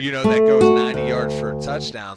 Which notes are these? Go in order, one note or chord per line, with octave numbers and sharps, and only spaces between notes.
A3
F#4
D2